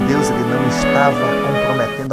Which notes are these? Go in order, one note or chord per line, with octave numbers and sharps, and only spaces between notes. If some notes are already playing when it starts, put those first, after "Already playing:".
Already playing: E3 G3 B3 D4
A4
E3 G#3 B3 D4
C#5
E3 G#3 C#4 D5
D#5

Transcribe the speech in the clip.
Deus, ele não estava comprometendo